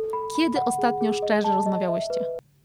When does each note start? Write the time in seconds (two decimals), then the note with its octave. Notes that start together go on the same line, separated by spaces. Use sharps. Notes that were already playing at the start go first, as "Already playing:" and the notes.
Already playing: A4
0.13 B5
0.35 B5
0.56 F#5
0.79 G#4
1.01 G#4
1.22 D#5
1.44 A5
1.66 D#5
1.88 E5
2.10 B4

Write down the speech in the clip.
Kiedy ostatnio szczerze rozmawiałyście?